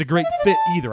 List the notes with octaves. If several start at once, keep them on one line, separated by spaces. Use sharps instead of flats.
F5
E5
F5
D5
A5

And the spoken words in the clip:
a great fit either.